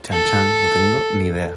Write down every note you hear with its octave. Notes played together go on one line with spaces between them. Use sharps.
A4